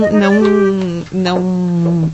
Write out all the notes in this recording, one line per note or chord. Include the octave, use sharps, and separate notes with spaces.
D#5
D#4
C#5
D5
G4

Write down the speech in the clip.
não, não